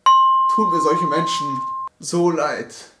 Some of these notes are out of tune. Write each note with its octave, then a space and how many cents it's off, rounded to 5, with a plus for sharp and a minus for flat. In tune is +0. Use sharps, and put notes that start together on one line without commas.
C6 +20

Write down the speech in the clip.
tun mir solche Menschen so leid.